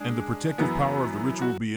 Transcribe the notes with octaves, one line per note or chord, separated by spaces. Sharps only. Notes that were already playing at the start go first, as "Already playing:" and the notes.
Already playing: G#3 D4 G#4
F#2 E3 B3
F#4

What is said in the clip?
and the protective power of the ritual be